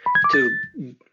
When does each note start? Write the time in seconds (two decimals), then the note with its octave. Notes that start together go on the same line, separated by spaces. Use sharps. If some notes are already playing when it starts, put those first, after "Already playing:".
0.06 B5
0.15 G#6
0.24 D6
0.33 A6